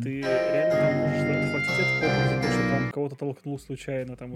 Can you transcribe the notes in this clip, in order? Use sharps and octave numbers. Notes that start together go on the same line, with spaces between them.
F3 E4 D#5 G5
G1 C#2 G#4 F5
F5
C2 E5 C#6
C2 A#2 D3 F3 F5 G5
B1 A#2 A#3 A4 B4